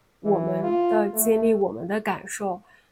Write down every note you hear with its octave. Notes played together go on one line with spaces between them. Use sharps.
E3
F4
A3